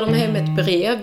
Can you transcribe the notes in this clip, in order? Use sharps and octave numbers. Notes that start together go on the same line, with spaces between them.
D#3
E3
D#3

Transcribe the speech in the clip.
de hem ett brev